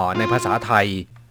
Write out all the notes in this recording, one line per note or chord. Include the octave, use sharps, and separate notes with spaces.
F4